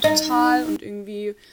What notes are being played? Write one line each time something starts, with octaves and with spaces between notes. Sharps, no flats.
D#4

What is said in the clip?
total und irgendwie